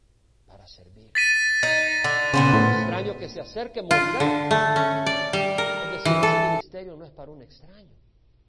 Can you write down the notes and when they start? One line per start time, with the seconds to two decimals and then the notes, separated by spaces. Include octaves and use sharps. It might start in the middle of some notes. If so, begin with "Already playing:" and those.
1.15 A6 B6 D#7
1.63 D#4 A6
2.04 D3
2.34 A#2 C#3 B3 C5
2.53 A2
3.91 F4
4.20 D3
4.51 A3
4.76 C#4
5.06 D5
5.33 G3
5.58 A#4
6.05 E3
6.23 A4